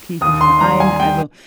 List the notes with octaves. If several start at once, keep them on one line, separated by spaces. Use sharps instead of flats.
D#2 D#6
C6
G3 A#5
G#5
G3 G5